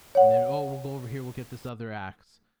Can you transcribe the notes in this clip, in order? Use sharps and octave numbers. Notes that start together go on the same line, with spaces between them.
C#5 F#5